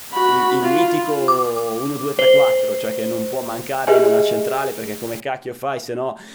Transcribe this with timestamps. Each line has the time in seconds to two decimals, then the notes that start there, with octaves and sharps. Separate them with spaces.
0.13 F#4 B5
0.61 F4
1.28 D6
2.19 C5
3.87 G4 G#4 D#5 E5 G#5